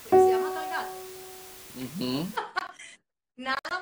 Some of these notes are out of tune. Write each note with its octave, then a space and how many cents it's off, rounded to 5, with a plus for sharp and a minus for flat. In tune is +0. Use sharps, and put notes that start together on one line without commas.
F#4 +20